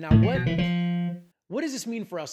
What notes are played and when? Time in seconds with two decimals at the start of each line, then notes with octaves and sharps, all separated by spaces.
0.11 A2
0.22 F3
0.34 B2
0.46 E3
0.58 F3